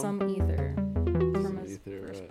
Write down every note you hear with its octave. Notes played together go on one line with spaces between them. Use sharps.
G3 G4
E2
C#3
G3
E2
F4
E3
F#4
G3 G4